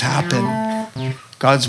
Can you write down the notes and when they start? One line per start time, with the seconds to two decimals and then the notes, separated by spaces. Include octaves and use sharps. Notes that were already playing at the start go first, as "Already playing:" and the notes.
0.08 E3
0.20 F3
0.32 G3
0.45 A3
0.96 C3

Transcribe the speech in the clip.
happen. God's